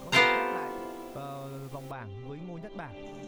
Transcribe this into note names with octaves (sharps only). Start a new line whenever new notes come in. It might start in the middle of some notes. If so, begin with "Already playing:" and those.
B3 F4 G4 A4 C5 A#5